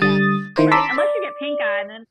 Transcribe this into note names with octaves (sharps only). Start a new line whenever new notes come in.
D3 G3 D#6 A6
D#3 E4 C5
A5 A#5 C6 D6 E6 B6
D5